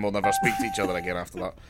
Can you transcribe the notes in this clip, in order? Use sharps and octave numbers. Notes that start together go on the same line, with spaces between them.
G5